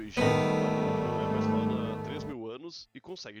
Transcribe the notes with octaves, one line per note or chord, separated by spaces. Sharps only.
G#2 D#3 G3 A3 B3